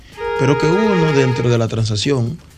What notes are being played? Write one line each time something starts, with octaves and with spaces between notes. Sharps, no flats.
G#4 A#4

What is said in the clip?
pero que uno dentro de la transacción